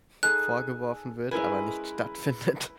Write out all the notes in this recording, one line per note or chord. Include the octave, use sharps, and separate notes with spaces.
D#4 G#4 A4 G#5 F#6
G#3 C#4 E4 A#4 B4 G#5